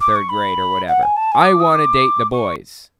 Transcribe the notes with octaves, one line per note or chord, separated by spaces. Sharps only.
D6
C#6
B5
F#5
G#5
A5
G#5
D#6
D6
D#6
D6
C#6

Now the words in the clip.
third grade or whatever. I want to date the boys.